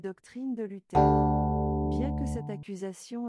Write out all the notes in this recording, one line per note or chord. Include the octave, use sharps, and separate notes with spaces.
D2 D4 G4 A4 F#5 A5 B5